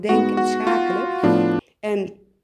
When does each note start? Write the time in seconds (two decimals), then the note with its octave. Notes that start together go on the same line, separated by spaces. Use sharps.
0.09 G#2 G#3 B3 F#4
0.37 F#4
0.67 F4
1.23 A2 F3 B3 D4 F4